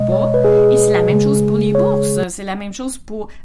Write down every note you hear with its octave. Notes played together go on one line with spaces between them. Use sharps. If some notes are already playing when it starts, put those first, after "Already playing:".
Already playing: B2 G#3 D#5
C#5
B4
G#4
C#3 G#3
C#5